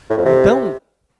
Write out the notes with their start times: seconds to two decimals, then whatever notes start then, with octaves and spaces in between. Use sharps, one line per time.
0.10 A2
0.18 F2
0.26 C3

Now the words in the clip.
Então,